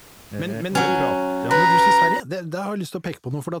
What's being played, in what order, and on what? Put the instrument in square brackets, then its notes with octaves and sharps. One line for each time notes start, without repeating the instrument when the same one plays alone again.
[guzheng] F#3 C#4
[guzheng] B4 [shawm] A#5